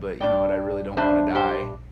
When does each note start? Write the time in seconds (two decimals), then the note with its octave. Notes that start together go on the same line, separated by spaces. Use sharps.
0.20 G2 G3 D4 D5 G5
0.97 G2 G3 D4 C5 E5
1.35 G4 C5